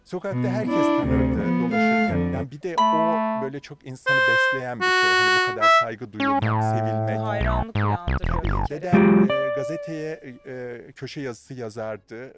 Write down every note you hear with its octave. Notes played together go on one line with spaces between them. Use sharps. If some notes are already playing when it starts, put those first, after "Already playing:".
B2
D4 E4
D2 C3
F3 B3
A3 F5
F2 D3
A3 B5
C5
F#4
E5
C#4
A2
B1
G#2
C2
E1
G1
F#3 G#3 F4 G4
D5